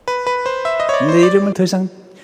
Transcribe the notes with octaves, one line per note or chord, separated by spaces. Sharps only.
B4
B4
C5
E5
D#5
C#5
D5
C5
D5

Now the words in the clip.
내 이름을 더 이상